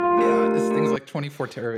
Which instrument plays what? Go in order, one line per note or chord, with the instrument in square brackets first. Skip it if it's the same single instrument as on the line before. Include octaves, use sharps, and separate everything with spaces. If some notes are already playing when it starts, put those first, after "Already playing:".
Already playing: [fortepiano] F4
[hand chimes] A3 D4 G4 A#4
A3 D4 G4 A#4